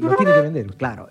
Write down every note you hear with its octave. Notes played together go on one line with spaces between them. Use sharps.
E4
G4
C5
D5